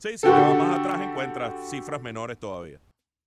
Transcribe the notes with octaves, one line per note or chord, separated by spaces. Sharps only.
D3 F#4 G4 A4